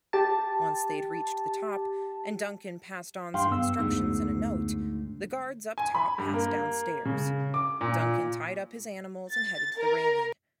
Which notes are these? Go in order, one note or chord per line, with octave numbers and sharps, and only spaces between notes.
G4 A5
G2 F5 G5 C6
F#2 B3 E6
D2 G#2
G#5
B5
G2
A#3
C#3
D6
A#2
A6
A#4